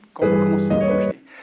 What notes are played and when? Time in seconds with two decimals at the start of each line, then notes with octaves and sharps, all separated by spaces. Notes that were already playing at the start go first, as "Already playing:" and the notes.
0.22 G2 E3 G3 G#4 B4
0.70 D#2 D#3 G3 D#5
0.80 C#5
0.89 B4